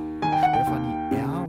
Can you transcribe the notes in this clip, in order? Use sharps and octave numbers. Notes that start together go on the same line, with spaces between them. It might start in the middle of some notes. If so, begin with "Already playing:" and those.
Already playing: D#2
D#3 G#5
G5
F#5
G5
D#2
C#3